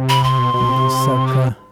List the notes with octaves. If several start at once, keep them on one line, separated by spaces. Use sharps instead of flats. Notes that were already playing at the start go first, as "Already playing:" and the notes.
Already playing: C3
B5
C6
B2
B2
C3
D6